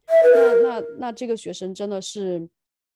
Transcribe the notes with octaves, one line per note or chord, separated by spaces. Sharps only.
E5
B4
A#4